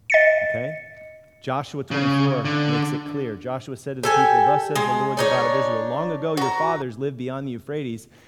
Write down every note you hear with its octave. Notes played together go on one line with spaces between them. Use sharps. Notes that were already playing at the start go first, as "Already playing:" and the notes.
D#5 A6 C#7
C#3
D3
G4 A4 G#5
G#3
D4 D#4 C#5
F#4 A#5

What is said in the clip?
Okay? Joshua 24 makes it clear. Joshua said to the people, Thus says the Lord, the God of Israel, Long ago your fathers lived beyond the Euphrates,